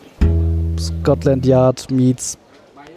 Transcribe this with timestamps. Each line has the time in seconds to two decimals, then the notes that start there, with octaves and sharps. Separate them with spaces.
0.21 E2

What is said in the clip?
Scotland Yard meets